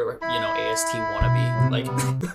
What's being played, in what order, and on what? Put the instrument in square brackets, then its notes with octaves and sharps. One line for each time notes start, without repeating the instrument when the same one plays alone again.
[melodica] E4 B5
[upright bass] B2
[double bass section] C3
[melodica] G3 B3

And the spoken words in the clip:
you know AST wannabe. Like